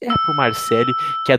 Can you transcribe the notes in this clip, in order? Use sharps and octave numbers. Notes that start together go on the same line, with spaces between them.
E6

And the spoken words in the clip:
é para o Marseille, que é